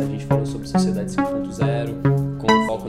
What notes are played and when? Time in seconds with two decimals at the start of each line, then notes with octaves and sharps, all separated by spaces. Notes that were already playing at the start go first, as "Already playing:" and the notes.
Already playing: C#3
0.31 C#3
0.75 F#3
1.18 C#4
1.62 C#3
2.05 C#3
2.48 A3 B5